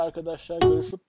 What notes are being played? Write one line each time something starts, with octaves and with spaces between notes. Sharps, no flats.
F#4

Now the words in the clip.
arkadaşlar görüşüp